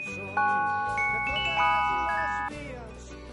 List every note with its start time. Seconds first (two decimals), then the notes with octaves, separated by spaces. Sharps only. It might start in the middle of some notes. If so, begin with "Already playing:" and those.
Already playing: D#7
0.37 G#5 C#6 F#6
0.98 C#7
1.27 E7
1.36 F#7
1.45 E7
1.57 G#5 B5 D#6 F#6 C#7
2.09 G#6
2.17 A6